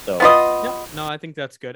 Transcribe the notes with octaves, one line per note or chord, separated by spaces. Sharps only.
B3 F4 B4 D#5